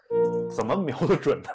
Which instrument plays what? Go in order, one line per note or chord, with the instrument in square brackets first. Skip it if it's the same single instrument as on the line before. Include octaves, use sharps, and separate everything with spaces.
[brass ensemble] A#1 A#2 F3 A#4